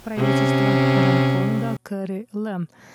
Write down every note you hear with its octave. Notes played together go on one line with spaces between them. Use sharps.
C3 C#4